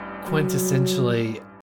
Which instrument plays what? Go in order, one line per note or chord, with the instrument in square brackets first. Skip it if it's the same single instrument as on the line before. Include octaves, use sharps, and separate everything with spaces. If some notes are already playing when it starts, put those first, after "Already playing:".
Already playing: [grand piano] A1 G2
[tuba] F#3